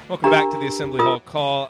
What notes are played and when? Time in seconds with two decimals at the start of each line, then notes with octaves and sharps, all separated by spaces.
0.24 D4 G4 A#4 A#5
0.99 F4 A#4 D#6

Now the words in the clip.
Welcome back to the Assembly Hall call.